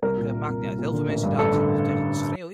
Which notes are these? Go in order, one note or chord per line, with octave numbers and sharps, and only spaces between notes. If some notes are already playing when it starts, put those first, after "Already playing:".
C2 A#4
A#2
A#2
C2
C2
A#2
D3
A1
G2
A1 A4
D3